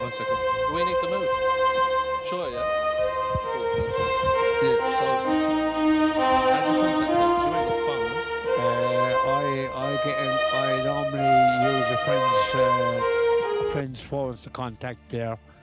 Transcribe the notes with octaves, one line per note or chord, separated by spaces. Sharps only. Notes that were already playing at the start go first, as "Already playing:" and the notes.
Already playing: C5
C5
D#5
C5
A#4
C5
A#4
C4
D#4
D#4
C4
D#4
F4
A#4
C5
D#5
F5
D#5
C5
C5
A#4
G#4